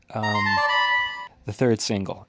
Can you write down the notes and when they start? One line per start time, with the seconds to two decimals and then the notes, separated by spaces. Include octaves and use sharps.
0.23 A#5
0.34 C6
0.46 A5
0.57 D5
0.69 B5